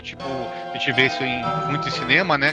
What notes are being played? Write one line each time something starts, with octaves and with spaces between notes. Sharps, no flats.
F3 C#5 F5 G5
E3 D#4
D#3 E3 F#3 D5 E6
A2 A4 B4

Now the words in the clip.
Tipo, a gente vê isso em muito em cinema, né?